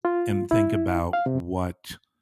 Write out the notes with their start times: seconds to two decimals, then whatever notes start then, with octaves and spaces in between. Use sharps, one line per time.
0.05 F4
0.51 E4
1.13 F5
1.26 C3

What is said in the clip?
and think about what